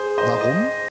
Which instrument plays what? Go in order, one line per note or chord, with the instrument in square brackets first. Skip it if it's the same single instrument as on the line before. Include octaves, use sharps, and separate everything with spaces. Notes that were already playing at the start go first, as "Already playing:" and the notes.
Already playing: [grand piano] G#4 C5
C5 D#5
D#5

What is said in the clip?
Warum?